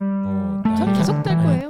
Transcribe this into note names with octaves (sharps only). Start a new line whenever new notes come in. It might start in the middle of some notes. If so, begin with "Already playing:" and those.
Already playing: G3
A3
G3
E3
D3
D3
E3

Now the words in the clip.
뭐 나이가 계속 될 거예요.